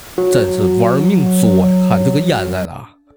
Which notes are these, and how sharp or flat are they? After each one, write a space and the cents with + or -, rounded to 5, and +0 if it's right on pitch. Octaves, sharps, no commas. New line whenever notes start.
F#3 -10